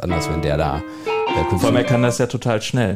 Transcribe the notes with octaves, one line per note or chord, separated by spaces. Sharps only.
D3 D#4 E4 E5 F#5
D#4 C5
A4 G#5 A#5
D4 F4 F#4 C5 G5 A#5
C#4 D#4
B1 C5 D5